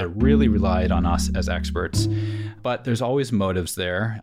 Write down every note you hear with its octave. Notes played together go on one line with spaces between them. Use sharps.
D2 F#3
G#2 E4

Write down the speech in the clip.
they really relied on us as experts. But there's always motives there.